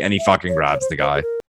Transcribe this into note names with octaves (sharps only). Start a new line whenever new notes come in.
E5
C#5
C#5
C5
C5
G#4
A#4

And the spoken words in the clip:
And he fucking grabs the guy